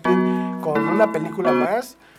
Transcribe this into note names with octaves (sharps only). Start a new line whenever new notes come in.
F#3 B3 F#4
A3 E4 A4
B3 F#4 C5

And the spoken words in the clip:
Pitt con una película más,